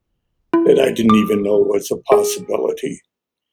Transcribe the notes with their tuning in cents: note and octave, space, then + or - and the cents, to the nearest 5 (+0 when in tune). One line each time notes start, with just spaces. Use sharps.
E4 +25
D6 +15
G#4 -5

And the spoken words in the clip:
that I didn't even know was a possibility.